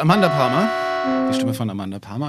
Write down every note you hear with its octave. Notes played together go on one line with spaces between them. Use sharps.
F#4 E5
C4